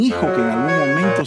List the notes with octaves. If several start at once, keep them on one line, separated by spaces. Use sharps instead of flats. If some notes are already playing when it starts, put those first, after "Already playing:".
F2
F#3
C#5
A#2